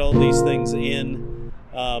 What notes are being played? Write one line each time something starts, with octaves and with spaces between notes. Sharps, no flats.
A#2 C#3 A#3 F4 A#4